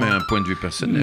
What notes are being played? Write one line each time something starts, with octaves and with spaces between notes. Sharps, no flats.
C6
F6
E6
D6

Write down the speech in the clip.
mais un point de vue personnel.